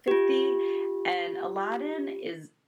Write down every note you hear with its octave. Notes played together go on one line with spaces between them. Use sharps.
F4 G4